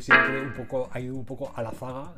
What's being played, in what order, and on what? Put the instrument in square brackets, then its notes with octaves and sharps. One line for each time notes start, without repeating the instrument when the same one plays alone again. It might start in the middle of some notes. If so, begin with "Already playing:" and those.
[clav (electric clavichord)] A#3 C4 E4 G#4